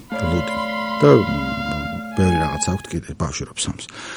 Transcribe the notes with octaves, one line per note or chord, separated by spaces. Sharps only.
A3 C#5 D5 F5 B5 C6
G#5